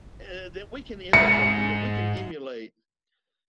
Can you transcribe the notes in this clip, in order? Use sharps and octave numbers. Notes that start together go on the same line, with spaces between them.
G#2 C#7